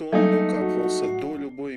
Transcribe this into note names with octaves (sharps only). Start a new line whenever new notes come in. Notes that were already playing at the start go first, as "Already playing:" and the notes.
F#3 G3 A3 A#3 D#4
F#4